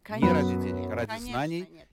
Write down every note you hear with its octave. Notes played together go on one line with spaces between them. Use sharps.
F#2 F#3 B3 B4